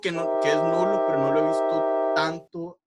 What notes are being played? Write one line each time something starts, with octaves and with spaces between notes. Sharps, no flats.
D#4 G4 A#4 C5 E5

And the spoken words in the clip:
que, no, que es nulo, pero no lo he visto tanto